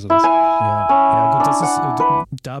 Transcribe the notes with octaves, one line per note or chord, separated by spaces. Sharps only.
E4
G#5
C#4
D4
F#5
B4